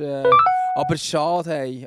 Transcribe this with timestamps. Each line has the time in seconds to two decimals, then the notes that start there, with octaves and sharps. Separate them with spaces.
0.25 B4
0.32 D6
0.39 E6
0.46 F#5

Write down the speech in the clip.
Äh, aber schade, hey.